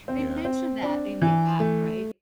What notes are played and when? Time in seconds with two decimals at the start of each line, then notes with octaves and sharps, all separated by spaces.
0.08 C4
0.45 C4
0.83 D4
1.22 E3
1.60 A3